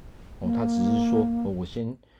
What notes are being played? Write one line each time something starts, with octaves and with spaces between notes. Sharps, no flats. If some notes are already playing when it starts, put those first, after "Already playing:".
A#3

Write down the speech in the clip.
哦，他只是说哦，我先